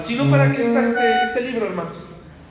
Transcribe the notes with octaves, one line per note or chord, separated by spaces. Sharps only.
C#3
A#3
F#5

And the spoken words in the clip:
Si no, ¿para qué está este, este libro, hermanos?